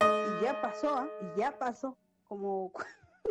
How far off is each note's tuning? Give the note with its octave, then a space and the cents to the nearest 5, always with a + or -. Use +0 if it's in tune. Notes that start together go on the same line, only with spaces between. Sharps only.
A3 -45 D#5 +0